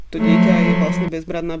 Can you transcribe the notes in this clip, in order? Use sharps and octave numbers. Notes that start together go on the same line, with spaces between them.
F3 F#3 A3